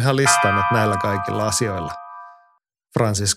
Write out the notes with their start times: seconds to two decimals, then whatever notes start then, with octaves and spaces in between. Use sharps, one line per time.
0.25 F5 A5 B5 D6 D#6 G6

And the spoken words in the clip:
ihan listan, että näillä kaikilla asioilla Francis